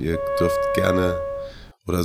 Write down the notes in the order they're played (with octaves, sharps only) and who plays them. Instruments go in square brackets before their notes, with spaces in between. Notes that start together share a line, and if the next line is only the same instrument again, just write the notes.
[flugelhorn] C#5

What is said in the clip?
Ihr dürft gerne oder